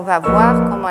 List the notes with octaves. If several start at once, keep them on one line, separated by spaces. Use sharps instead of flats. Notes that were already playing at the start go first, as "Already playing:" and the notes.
A#1 A#3 B4 D#5 C#6 E6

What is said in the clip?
va voir comment